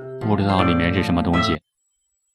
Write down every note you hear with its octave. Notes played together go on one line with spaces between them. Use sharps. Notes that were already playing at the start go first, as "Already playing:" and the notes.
Already playing: C3
F3
C5
A2 D5
F3
A2 E5